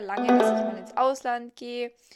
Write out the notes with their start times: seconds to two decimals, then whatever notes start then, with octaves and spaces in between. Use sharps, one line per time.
0.17 B3
0.29 B3
0.40 A3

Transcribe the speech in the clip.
lange, dass ich mal ins Ausland gehe,